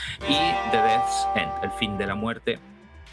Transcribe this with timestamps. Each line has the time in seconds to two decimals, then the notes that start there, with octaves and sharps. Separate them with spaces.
0.21 A#2 G3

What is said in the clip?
y The Death's End, El Fin de la Muerte,